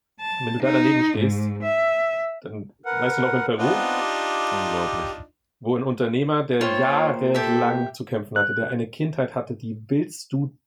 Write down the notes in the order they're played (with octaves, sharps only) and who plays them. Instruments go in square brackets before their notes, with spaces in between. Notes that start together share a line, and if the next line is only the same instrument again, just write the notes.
[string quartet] A5
D#4
G#2
E5
[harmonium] A#4 B4 F#5
[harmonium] B3 C4 B4 [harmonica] D4 D#4 F4
[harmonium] G4
[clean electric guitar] A#2 C5 G5 [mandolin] F4 [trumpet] C#5
[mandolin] G4 E5 [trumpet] A4
[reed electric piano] F#6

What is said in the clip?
Wenn du da daneben stehst, dann weißt du noch in Peru. Unglaublich. Wo ein Unternehmer, der jahrelang zu kämpfen hatte, der eine Kindheit hatte, die willst du